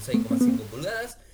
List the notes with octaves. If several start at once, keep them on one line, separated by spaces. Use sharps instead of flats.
A3 B3
A#3 C4
B3
A#3 C4